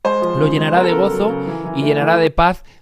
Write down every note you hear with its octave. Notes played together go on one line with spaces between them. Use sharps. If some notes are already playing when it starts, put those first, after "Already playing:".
G#3 C5
F3
C#3
G#3
B3 A#4
A4
C#3 A#4
F#3
C#3
E3
E3
A3
E3